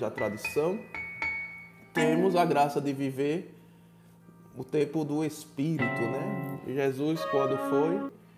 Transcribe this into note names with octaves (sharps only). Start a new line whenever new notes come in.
B6
D#7
C#7
C#7
B3 D4 D#4 A#4 E5
C#3 F#3 C4 E5
C#5 D#5
C#4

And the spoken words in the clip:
da tradição, temos a graça de viver o tempo do Espírito, né? Jesus, quando foi,